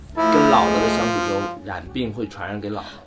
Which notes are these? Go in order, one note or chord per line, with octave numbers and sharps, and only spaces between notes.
F3 A3 E4
G#3
F4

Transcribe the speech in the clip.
跟姥姥的相处之后染病，会传染给姥姥？